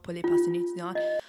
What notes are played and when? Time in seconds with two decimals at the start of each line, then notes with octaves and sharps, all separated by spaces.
0.24 F4
0.95 D#5